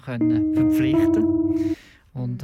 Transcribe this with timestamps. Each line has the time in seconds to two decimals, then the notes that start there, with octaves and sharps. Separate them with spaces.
0.21 D#4
0.57 D#4
0.94 E4